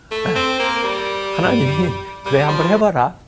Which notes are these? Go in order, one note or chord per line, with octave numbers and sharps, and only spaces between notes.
A3
C4
A#3
G3
G3
F3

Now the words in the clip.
어, 하나님이 그래 한번 해봐라.